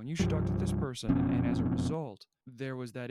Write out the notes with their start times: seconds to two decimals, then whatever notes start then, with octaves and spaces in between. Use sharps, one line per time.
0.19 C2 G2 F3 G3
1.08 F#1 F2 B2 C#4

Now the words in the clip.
and you should talk to this person and, and as a result there was that